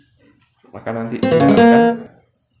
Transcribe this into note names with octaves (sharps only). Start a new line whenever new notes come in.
C4
E3
C#3
G#3
A#3